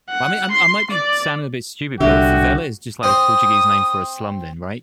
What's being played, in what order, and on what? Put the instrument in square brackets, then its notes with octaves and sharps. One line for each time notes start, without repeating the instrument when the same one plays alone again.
[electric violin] F#5
C6
D5
[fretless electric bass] C2 D3 [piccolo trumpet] F#4 [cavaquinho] G4 E5
[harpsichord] C4 C5 [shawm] D#6